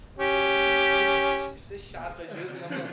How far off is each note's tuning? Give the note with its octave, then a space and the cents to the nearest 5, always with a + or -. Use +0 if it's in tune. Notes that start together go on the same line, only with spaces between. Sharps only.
C#4 -5 G4 +0